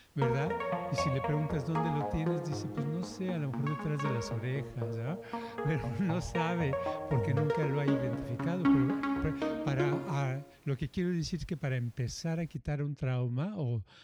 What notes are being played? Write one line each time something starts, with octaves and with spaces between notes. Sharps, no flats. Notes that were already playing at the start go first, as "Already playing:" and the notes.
A#3 A#4
F2 A#4
C#5
F3
F2 C#5
A#3
F2
A#3 G#4
G#2
F3
G#2
A#3
G#2
A#2
A#2
C#5
G#3
C#5
G#3 A#4
A#2
A#2
A#2
A#2
A#3
A#3 G#4
A#2
A#2
A#3 A#4
F2
C#5
D#3
F2 A#4
A#3
A#4
F2
G#3 C#4
C#2
C#3
C#2 C#4
G#3
C#4
C#2
A#3 D#4
C#2
F4
C#3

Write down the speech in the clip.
¿verdad? Y si le preguntas dónde lo tienes, dice, pues no sé, a lo mejor detrás de las orejas. Pero no sabe porque nunca lo ha identificado. Pero eh, para lo que quiero decir es que para empezar a quitar un trauma o